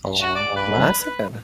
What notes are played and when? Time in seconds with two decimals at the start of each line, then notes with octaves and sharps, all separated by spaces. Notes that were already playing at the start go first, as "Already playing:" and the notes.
0.21 F#4
0.35 D5
0.56 B4
1.04 B4